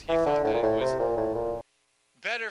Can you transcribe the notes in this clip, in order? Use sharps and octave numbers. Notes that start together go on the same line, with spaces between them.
E3
D3
A2
A#2
A2
C3
A#2
A2
A#2